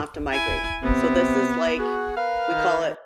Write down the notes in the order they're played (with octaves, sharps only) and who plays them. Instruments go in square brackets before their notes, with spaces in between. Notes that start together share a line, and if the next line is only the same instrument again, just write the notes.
[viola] E4 G#5
[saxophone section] C3 C4 [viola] B3
[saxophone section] F#4 G#4
A#4 B4 F5
[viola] D#3